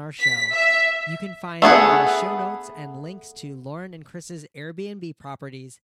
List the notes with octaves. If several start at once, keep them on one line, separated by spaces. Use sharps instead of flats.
B6
E5
A3 B3 G#4 F#5